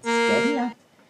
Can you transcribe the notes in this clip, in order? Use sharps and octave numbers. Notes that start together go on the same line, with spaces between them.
A#3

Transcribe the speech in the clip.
skattejagt.